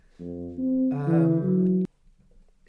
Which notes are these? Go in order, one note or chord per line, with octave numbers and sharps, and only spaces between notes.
F2
C4
E3
F#3